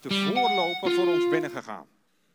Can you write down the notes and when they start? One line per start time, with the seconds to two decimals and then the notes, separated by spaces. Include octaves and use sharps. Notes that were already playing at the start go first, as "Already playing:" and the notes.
0.11 G3
0.36 F#5
0.86 F4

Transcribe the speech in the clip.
de voorloper voor ons binnengegaan.